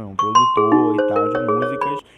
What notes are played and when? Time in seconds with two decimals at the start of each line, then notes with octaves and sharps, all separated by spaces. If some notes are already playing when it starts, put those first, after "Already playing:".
0.19 C#6
0.35 C6
0.57 G#4
0.72 D#4
0.98 C5
1.16 A#4
1.35 C#5
1.48 G#4
1.62 C#5
1.81 B5